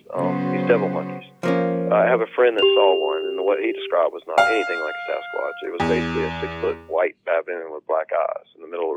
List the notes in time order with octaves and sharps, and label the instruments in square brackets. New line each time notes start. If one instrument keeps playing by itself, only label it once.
[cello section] C#3 F#3 B3 F#4 C5
[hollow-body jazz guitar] F3 A#3 C#4
[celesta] G4 F7
[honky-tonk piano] F5
E2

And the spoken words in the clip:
Um, these devil monkeys. Uh, I have a friend that saw one, and what he described was not anything like a Sasquatch. It was basically a six foot white baboon with black eyes in the middle of